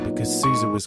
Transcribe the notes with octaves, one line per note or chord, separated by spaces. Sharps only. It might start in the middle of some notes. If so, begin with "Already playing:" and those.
Already playing: A#2 F#3 B3 D#4
G#2 D#3 G#3 D#4 C#6